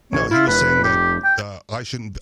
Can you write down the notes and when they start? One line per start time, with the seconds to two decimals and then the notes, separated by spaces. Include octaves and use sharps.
0.13 A#1 C#5
0.31 E4 F4
0.47 F1 B4
0.84 G4
1.24 G5